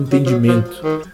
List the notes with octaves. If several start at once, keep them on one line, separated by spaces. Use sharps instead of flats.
F#3
F3
F#3
F3
D#3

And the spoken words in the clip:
entendimento.